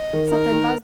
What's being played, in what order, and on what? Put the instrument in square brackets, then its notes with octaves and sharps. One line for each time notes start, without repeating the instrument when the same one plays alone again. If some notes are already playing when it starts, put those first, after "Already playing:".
Already playing: [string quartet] D#5
[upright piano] D#3
[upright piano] D#4 [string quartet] A#4
[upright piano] D#3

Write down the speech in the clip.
certaines bases